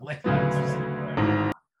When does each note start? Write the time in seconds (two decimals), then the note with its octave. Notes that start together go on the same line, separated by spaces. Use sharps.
0.24 D2 C#3 F#3 B3
1.17 G#1 G#2 E3